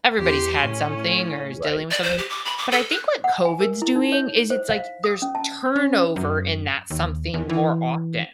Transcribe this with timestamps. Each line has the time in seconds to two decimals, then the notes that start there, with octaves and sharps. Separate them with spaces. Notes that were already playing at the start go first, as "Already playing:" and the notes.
0.19 E2 G4 C6
0.63 A2 C#4
1.91 D5
2.03 C5
2.18 G4
2.30 D6
2.45 B5
2.58 D6
2.72 A4
2.90 F#6
3.24 F#5
3.45 G#5
3.60 A#4
3.82 E4
3.96 D#4
4.12 C#5
4.50 C5
4.71 F5
5.04 D#6
5.22 C#4
5.35 A5
5.76 C#4
6.16 F#2
6.90 D#2
7.34 E2
7.49 E3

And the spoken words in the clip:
Everybody's had something or is Right. dealing with something. But I think what COVID's doing is it's like there's turnover in that something more often.